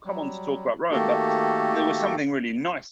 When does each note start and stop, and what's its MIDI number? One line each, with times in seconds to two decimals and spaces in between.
0.05 0.68 54
0.05 0.68 55
0.91 2.15 51
0.91 2.15 57
0.91 2.15 58
0.91 2.15 66
0.91 2.15 67
0.91 2.15 69